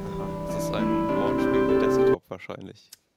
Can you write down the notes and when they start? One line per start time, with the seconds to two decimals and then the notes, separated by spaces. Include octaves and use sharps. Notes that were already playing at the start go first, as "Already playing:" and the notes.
Already playing: A2 E3 G3 G4
0.19 D4
0.49 E3 D4
0.78 A3 E4
1.09 C3 D4
1.24 E4
1.38 C3 G4
1.53 G4
1.68 C3 A4
1.98 C4 G4